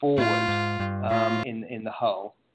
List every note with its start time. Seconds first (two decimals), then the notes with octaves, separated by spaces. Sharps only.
0.17 A2 F4
0.48 G#2
0.80 G2
1.10 A2 F4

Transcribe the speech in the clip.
forward um, in in the hull.